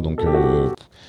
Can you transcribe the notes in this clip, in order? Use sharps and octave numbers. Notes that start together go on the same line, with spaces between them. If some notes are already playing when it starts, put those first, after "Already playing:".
Already playing: B2
B2 A4
G4
F#4
G4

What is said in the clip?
Donc euh,